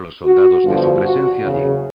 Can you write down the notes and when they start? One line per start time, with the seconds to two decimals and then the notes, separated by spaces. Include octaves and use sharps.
0.24 F#4
0.63 G1 G2 D3 F3
1.02 F#4
1.43 F#1 E2 C#3